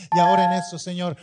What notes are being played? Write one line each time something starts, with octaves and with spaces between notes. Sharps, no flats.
A5
F5
G#6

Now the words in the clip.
Y ahora en esto, Señor.